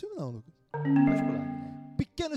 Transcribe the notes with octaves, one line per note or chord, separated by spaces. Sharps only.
D3
C#4
B3
G3
B3